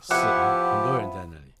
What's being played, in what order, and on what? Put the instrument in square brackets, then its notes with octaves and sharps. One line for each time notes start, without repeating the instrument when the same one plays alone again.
[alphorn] F3 [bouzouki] B3 E4 [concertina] G4 [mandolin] F#5